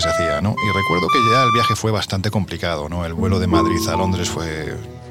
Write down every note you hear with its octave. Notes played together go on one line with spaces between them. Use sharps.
E5
C6
D6
E2 G2 A3
E4 F#4 G4
A5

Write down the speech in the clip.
se hacía, ¿no? Y recuerdo que ya el viaje fue bastante complicado, ¿no? El vuelo de Madrid a Londres fue